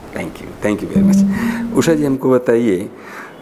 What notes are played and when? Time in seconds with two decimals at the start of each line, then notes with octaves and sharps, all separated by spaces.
0.95 G3
1.35 A#3